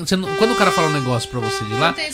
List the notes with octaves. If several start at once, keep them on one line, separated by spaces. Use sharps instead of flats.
G4
G4
G4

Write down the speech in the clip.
Você não, quando o cara fala um negócio para você de lá,